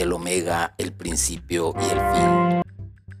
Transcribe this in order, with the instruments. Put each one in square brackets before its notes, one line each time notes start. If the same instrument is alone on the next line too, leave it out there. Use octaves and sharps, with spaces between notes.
[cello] G2 G3 [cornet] F4
[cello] F3